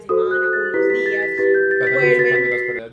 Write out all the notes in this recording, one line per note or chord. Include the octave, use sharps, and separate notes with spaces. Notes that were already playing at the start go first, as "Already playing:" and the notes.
F#4 A4 C5 D#6
F#6
A6
E4 G4 B4 B6
B6
A6
B6
E4 G4 B4 A6
G6
A6
B6
F#4 B4 B6
A6
B6
C7